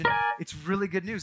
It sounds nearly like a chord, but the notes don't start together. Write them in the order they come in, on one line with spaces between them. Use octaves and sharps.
A#4 D5 G#5